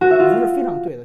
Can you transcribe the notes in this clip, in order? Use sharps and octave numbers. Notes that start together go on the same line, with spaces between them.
F#4
E5
F4